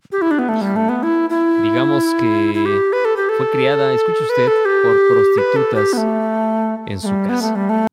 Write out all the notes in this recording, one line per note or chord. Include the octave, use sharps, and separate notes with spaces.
G4
E4
D4
B3
A3
G3
A3
B3
E4
E4
E4
G4
B4
A4
G4
A4
B4
A4
G4
B4
A4
G4
B3
A3
A3
G3
B3
A3
G3
A3